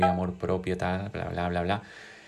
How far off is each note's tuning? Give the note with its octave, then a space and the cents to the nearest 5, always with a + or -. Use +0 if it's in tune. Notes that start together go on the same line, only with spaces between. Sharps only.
E5 +0 G5 +45